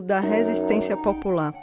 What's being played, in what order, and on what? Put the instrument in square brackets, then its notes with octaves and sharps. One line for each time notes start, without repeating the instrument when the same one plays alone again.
[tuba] F#2 [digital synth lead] D#4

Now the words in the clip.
da resistência popular.